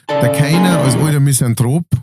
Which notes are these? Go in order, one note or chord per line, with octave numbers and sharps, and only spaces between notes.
C#3 A4 D5 A5
G#3 A#3 C#4 D#4 F#4 G#4
D#2 D3 D#3 A3 D4
D#3 E3 C#4
E2 G#2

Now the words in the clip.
der keiner als alter Misanthrop.